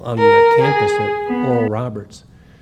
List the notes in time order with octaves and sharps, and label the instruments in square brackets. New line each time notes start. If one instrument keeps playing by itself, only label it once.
[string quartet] A#4
G#4
B3